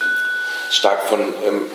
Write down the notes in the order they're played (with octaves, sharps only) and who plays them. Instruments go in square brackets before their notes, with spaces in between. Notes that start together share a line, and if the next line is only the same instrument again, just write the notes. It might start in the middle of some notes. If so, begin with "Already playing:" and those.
[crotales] F#6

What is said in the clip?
stark von